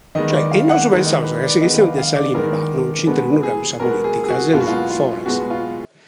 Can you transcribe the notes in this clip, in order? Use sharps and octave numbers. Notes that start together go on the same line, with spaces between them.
D#3 G#3 B3 D#5
D5
F5
F#5
D#3 G#3 B3
D#5
B4
D5
D#3 G#3 B3 D#5
F5
F5
D5
D#3 G#3 B3 A#4
B2 G#3 B3
G#4
B2 G#3 B3 A#4
G#4
G#4
F#4
B2 G#3 B3 F4
F#4
F4
F4
B2 G#3 B3 F#4
F4